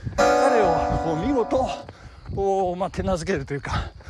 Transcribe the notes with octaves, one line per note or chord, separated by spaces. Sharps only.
B3 C#4 D4 F4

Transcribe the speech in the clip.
彼をこう見事、こう、まあ、手なずけるというか、